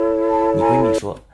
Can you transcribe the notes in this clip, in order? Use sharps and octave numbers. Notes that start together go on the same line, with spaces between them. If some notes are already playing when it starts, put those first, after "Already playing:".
Already playing: E4 A4 C#5
A5 B5
G#5 A#5